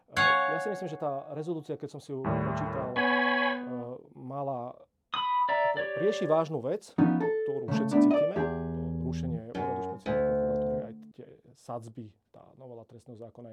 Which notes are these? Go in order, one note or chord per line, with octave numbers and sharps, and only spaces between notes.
C#5 F5 F#5 G#5
D#2 A2 G3
B3 C#5 G#5 B5
B5 D#6
D5 E5 A#5
G4 C#5 D5
F3 B3 C#4 D#4
A4
C#3 A3
A3 B3 D4
D5 D#5
E2 G4 G#4
F#2
D2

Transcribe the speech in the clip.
Ja si myslím, že tá rezolúcia, keď som si ju prečítal, e, mala ako rieši vážnu vec, ktorú všetci cítime, to rušenie úradu špeciálnej prokuratúry, aj tie sadzby, tá novela trestného zákona